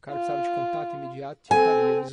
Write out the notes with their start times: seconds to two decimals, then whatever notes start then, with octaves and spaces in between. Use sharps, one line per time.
0.11 F4
1.51 C4 A4 G#5